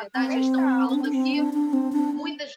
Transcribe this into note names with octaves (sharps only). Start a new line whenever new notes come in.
C4
C4
D4
D4
C4
D4
D4
C4
D4